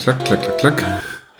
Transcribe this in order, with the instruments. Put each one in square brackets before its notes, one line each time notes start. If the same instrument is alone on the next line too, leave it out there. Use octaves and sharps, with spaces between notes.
[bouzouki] A2 G3 C#4 [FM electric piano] F4
[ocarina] B4 [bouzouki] C#5 E5
[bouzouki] B2 A#4 [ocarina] D#4
[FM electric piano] F#2 E4 F5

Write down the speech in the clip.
klack, klack, klack, klack.